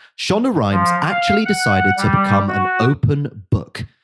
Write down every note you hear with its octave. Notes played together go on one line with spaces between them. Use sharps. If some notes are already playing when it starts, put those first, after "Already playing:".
F3
F5
F#5
G3
F#4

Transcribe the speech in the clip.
Shonda Rhimes actually decided to become an open book.